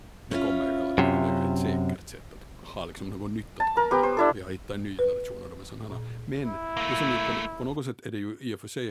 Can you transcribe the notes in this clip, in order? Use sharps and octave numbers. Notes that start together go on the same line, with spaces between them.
C#4 E4 F4
F#2 C3
A5
A#4
B3 G4
C5
D4 E4 A4
B4
A#2
E4
A3 A#3